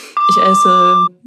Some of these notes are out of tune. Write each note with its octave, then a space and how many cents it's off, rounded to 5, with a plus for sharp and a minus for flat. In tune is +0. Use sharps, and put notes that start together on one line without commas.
D6 +10